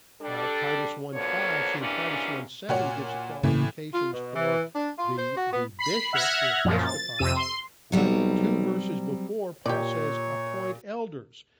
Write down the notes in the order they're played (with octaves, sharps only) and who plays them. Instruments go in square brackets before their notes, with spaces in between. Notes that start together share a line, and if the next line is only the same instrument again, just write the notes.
[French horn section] G3 D4 A4
F2 B2 D3 F3 A#3 C#5
G#2 C3 E3 A#3 C#4 D4
[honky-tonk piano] A#2 F#4 C#5
[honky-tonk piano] A2 E3 [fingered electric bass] C#3 A#3
[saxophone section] F4
B2
E3
D4
F4
C5
F#4
B3
[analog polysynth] B5 C7
E5 F#5 F6 F#6 G#6 A#6
F#2 A#2 F3
A6
F2 C3 E6 D#7
C6
[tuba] B1 [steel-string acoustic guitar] F#3 G3 C4
[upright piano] A#2 [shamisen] G4 D5 [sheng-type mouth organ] C#5